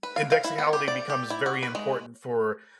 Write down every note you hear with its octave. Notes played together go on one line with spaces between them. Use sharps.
B4
F5
F5
E4
B3
G4
D5
G4
E4
F#4
B4
G#3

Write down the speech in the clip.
indexicality becomes very important for